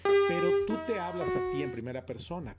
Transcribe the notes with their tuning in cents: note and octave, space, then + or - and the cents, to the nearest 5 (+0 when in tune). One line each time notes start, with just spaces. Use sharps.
G4 +25
D#4 +45
F#4 -15